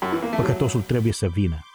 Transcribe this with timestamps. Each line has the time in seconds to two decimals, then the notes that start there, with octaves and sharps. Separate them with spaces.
0.02 F#2
0.12 E3
0.23 A#3
0.33 A3
0.43 F#3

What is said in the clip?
Păcătosul trebuie să vină